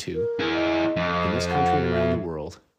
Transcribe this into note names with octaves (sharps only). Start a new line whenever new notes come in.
A#4
E4 G#4
D#5
F2
F#5
E5